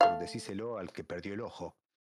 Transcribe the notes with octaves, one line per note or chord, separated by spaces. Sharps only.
A3 F5